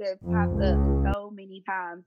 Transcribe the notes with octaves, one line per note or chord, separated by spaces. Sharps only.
F2
C#2